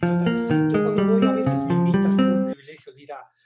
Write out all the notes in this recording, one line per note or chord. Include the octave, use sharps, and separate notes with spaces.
F3
A#3
D#3
G#3
G3
C4
C#3
F3
G3
C4